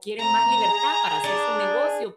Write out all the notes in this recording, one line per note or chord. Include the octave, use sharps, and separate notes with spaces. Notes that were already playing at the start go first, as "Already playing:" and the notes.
C3 A3 A#5
G#4
D4
G#4